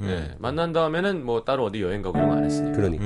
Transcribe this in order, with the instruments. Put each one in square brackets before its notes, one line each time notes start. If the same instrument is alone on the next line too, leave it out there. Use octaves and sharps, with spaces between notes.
[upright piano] D3 A3 E5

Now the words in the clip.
예. 만난 다음에는 뭐 따로 어디 여행 가고 이런 거 안 했으니까. 그러니까.